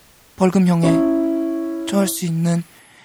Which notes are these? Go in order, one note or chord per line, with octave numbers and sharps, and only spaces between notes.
C#4 E4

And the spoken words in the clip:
벌금형에 처할 수 있는